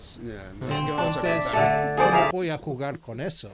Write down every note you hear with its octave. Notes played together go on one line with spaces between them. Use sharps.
C4
D4
D5 E5
D3 A3 A4
G#4 A4 C5 D5
G#4 A#4 E5 F5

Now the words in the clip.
Ya, ¿qué me vas a Entonces? ¿cómo voy a jugar con eso?